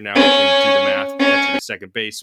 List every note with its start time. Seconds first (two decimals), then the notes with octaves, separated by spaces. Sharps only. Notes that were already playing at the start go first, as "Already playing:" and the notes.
0.15 C#4
1.19 C#4